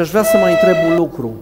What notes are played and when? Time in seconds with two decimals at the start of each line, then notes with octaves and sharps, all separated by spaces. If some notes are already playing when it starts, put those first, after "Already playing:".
0.23 E5